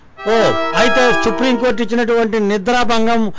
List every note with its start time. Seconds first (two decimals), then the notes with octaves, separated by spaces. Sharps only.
0.18 G4 E5
0.37 E4
0.54 A#4
0.72 E5 G#5
0.91 G4
1.09 E4
1.27 A#4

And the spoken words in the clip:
ఓ అయితే సుప్రీంకోర్టు ఇచ్చినటువంటి నిద్రాభంగం